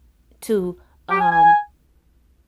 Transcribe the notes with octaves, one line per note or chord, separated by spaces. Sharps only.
G4
G#5
G#5